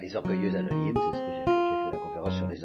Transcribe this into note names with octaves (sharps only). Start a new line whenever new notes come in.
F#3
D#3
G#4
C4
F4
G#4
F#2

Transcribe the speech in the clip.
les orgueilleux anonymes, c'est ce que j'ai fait. J'ai fait la conférence sur les